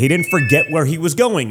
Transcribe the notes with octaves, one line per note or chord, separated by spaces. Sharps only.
C#7
C#7
E7
A6
E7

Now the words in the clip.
He didn't forget where he was going.